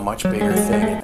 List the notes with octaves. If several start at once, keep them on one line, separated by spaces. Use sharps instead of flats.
F#3
G#3
F#3
G#3
G#3
A3